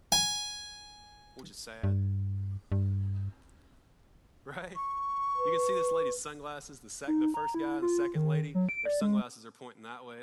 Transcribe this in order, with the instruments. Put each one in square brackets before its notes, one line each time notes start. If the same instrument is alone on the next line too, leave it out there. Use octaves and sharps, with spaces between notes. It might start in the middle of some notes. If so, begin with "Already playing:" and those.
[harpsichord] G#5
[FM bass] G2
G2
[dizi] C#6
[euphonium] B4
[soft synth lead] D#4
A#5
E4
F4
D#3
F#3
D7
D5
G#3